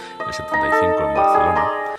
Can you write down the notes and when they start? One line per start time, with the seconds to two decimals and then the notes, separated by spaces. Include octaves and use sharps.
0.20 D#5
0.52 D#4 A#5
0.72 A4
1.15 G3 D#6
1.35 G#4
1.56 D5 A#5 C6